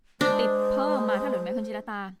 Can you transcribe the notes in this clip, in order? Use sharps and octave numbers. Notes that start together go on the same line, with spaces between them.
G#3 D4 C5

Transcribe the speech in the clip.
ติดเพิ่มมาถ้าหรือไหมคุณจิรตา